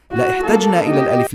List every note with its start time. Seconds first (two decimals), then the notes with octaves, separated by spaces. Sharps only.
0.12 F#4
0.43 A#3 A4
0.86 G4 D#5